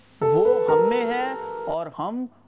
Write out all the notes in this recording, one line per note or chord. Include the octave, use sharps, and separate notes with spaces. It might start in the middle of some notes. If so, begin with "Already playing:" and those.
A4
B4
A#4